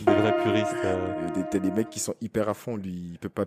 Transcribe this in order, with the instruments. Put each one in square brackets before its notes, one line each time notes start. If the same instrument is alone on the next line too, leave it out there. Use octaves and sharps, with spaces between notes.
[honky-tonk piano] D#4 F4